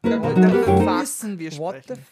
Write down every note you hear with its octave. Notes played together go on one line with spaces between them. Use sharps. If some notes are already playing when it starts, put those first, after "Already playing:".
A#3 E4 A#4 B4
B2 D#3 A#4
F#3 D#4 F#4
B3 G4 A#4 B4
F#2 D3 E4 G4 C#5 G5
D#4 A4 C5